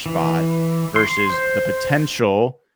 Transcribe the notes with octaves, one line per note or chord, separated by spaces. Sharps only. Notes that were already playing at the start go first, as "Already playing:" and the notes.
E3
C6
C5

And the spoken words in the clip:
spot versus the potential